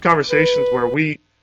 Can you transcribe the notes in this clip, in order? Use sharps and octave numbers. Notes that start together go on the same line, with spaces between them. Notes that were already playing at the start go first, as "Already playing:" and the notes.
B4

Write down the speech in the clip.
conversations where we,